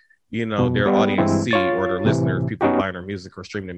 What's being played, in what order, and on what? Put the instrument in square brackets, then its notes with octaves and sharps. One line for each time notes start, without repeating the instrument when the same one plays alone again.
[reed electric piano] F2 B2
G3 B3
G2 E3 G#3 C4 E4
F4 C#5 A6
A2 C3 E3
B3 C#4 D#4 F#4 G4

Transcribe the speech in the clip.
you know, their audience see or their listeners, people buying their music or streaming their